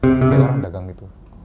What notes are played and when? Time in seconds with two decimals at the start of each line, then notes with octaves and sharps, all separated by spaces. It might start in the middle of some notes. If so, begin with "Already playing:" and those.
0.03 C3
0.21 C3
0.31 C#3